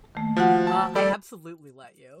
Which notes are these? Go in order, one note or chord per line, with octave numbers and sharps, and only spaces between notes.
D#3 A3 A#3
F3 F4 F#4 F#5
A5
G3 A4 D5